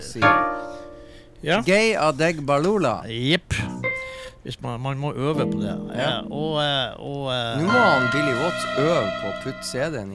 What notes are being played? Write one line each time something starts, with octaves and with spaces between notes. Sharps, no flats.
D4 D#4 F4 A#4 C#5 D5
B1
C5
E3 G#3 A#3 D4
B1 B2 D#5 E5 C6 F6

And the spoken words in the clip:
si. Ja. Gay Adeg Balula. Jepp. Man, man må øve på det. Ja. Eh, og eh, og eh, Nå må han Billy Watts øve på å putte CD-en